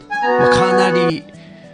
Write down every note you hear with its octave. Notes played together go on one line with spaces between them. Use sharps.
G#5
B3 F#4 A#5
G#5
F#5
G#5
B3 F#4 F#5